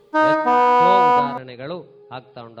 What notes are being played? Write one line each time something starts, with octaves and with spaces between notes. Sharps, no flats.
D#4
B3